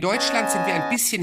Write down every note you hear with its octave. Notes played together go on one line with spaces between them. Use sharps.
B3 C#4 D#5 G#5 A5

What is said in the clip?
Deutschland sind wir ein bisschen